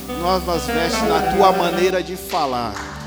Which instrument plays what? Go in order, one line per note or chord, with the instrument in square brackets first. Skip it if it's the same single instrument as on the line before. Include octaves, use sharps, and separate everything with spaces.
[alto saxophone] B3
B3
A#3
B3
A3
G#3
G3
E3
F3
F#3
G3
F#3
G3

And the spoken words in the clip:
novas vestes na tua maneira de falar,